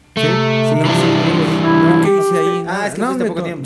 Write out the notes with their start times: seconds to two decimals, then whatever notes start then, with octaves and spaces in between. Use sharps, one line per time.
0.17 C3 A3
0.85 E3 G3 D4
1.63 E4
2.03 G4